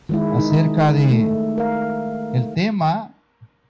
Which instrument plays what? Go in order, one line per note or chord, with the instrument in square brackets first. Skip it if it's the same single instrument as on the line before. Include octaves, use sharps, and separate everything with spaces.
[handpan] D#3 G#3 E4
D#4
A3
A#4 F5